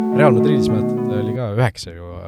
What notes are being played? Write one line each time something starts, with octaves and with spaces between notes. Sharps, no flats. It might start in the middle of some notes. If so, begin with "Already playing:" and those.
Already playing: A3 F#4
D#3
D#3
B2
B3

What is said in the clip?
Real Madridis mäletad, oli ka üheksa ju